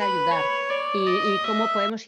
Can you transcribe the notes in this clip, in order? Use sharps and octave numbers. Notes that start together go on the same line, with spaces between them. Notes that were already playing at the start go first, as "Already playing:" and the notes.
Already playing: B4
C#5
D5
D#5
E5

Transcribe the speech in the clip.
ayudar y, cómo podemos